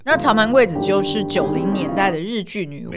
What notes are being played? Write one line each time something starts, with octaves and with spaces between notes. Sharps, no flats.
F2 D#3 G#3 F4
G1 G2 D#3 G4
G4
D#2 D#3 G3 G#4
G4
C4
C#4
D#4
C#4
F4
D#4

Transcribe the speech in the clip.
那长盘贵子就是九零年代的日剧女王。